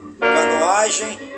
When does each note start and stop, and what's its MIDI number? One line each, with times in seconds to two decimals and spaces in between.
0.21 0.63 58
0.21 0.63 62
0.21 0.63 65
0.21 0.63 66
0.21 0.63 70